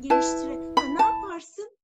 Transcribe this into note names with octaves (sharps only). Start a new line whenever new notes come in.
E4 B4 A5
B5
A5